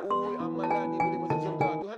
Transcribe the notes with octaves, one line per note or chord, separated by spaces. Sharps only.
B3 C6
B3
E3
B3
A5
B3 G#5
E3
E3 G#5
E3
D#3 A5
E4
D#3 G#5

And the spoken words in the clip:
ui amalan ni boleh masuk surga. Tuhan